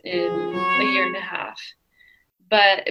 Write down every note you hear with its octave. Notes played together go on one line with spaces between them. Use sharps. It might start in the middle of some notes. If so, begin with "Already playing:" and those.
F3 G#4
F3
F#3 C#5
C4
G#3